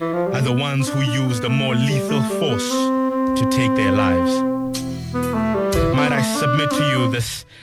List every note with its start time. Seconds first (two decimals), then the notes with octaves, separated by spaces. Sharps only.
0.01 E3
0.13 F3
0.26 G3
0.39 A3
0.46 B3
0.79 C4
0.86 D4
1.07 D4
1.27 B3
1.48 A3
1.69 A3
1.89 G3
2.09 A3
2.30 G3
2.49 B3
2.70 C4
3.10 C4
5.14 B3
5.34 A3
5.54 G3
5.75 E3
5.93 C4
6.04 B3
6.15 A3
6.36 D4
6.57 D4
6.71 C4
6.76 D4
6.97 C4